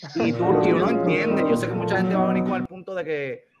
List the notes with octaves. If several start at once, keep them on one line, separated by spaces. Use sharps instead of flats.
A#2
F3 A3 D4 F#4
G#3
C#4 F4
D#3
G3 C4 D#4
A#2
F3 A3
F#3
B3 D#4
B2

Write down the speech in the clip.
Y, tú, y uno entiende, yo sé que mucha gente va a venir con el punto de que